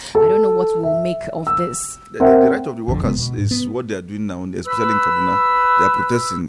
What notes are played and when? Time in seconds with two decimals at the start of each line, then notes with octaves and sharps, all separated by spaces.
0.15 A4
0.83 E5
1.47 E6
2.20 C4 A#4 E5 F#5 G5
2.88 A#1 F2 D3
3.03 E1 C3 G#3 B3
3.18 B2
3.38 G#2
3.51 B3
4.66 B4 B5 E6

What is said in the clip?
I don't know what we'll make of this. The, the, the right of the workers is what they are doing now, especially in Kaduna. They are protesting.